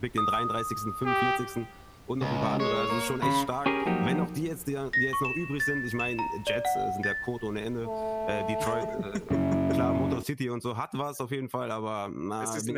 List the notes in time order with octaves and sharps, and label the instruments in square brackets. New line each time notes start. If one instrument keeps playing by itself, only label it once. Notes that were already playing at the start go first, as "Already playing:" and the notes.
[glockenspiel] D#6
[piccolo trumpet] G4
[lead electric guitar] C#2
[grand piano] G#3 [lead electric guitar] C#5
[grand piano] A#3
[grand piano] C#3 [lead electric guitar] B5
[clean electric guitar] C#4 G4 G#4 A#4
F3 F#3 A#3 D#4 G4
[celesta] A#6
C#6
E7
A6
E7
A#5
D5
F#5
A6
[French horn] A3
[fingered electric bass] F#2 C#3 [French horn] E4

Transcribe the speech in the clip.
Pick, den 33., 45. und noch ein paar andere. Also ist schon echt stark. Wenn auch die jetzt, die, die jetzt noch übrig sind, ich meine, Jets äh, sind der Code ohne Ende. Äh, Detroit, äh, klar, Motor City und so hat was auf jeden Fall, aber na, Das ist bin